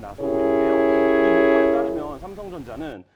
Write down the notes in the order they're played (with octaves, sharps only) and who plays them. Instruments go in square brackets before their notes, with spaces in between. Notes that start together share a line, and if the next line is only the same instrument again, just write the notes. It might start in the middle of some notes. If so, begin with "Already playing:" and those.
[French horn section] C#4 E4 G4 G#4 A#4 C#5